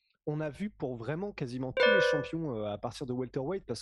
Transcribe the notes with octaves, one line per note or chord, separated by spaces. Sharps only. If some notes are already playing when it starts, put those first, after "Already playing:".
B4 C5 D5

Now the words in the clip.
on a vu pour vraiment quasiment tous les champions euh, à partir de welterweight, parce